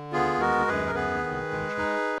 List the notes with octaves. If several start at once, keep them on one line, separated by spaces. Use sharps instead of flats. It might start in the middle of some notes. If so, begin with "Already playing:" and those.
Already playing: D3
B3 F4 G#4
G#3 F#4 A#4
F#2 G#4 B4
A#4
B3 G#4 B4
D#3
G#3
D#4